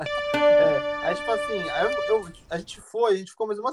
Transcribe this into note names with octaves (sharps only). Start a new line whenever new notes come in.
D5
D4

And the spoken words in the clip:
é, aí, tipo assim, aí eu, eu- a gente foi, a gente ficou mais uma